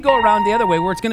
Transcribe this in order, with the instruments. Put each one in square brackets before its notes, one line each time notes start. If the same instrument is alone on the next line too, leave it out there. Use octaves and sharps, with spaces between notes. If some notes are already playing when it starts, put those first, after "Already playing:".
[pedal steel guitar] A#5